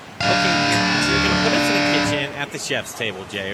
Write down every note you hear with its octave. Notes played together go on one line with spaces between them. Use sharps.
D4 F5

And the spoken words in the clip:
okay you're you're going to put us in a kitchen at the chef's table Jay